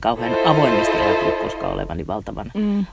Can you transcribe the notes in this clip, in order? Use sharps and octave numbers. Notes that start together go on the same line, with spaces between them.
E4 F4 A4 C5 D#5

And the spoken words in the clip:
kauhean avoimesti ajatellut koska olevani valtavan mm.